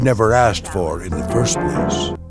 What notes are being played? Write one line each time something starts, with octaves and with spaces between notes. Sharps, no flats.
F#3 A3 A#3
D#3 F3 E4 G4
D3 F3 D4 F4 G#4 C5
C#3 F3 G3 A#3 B3 E4
G#3 F4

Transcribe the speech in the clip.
never asked for in the first place.